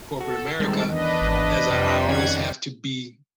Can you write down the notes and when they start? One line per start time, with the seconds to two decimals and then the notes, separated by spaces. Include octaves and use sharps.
0.21 F#4 A4
0.60 D#3 G3 G#3 C4 A4
0.90 E2 D4 B4 D#5
1.22 G#1
1.70 F2 C3 G3
2.09 D#3 C#4 F#5 G#6